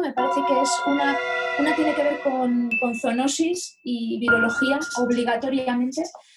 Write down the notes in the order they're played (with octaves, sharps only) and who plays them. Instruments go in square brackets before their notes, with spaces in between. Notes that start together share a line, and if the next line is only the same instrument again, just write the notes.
[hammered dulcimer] F#4 B5 [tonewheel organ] F5
[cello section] B4 E5
[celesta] E7
[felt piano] F6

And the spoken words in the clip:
Me parece que es una, una tiene que ver con, con zoonosis y virología obligatoriamente